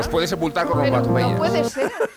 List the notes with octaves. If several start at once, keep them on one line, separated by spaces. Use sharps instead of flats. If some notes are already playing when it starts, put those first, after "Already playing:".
Already playing: A#3
D4
A#2 C4
A#3
F3
G3
A#3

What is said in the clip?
Os puede sepultar con Pero onomatopeyas. no puede ser,